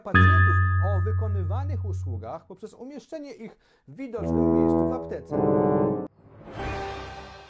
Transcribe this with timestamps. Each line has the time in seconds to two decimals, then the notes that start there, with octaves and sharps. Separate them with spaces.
0.14 F#2 D#6 G#6 A6
4.20 E2
5.31 C2 G#2 D3 F#3 G3